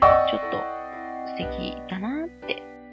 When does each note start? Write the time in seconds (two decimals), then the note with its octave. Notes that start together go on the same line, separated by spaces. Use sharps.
0.02 D5 D#5 F#5 G5 C#6 E6